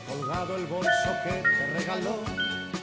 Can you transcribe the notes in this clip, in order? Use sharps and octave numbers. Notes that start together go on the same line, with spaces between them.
D#6
E5 F5 F#6 A6 G7
F6 A#6
F#6 G7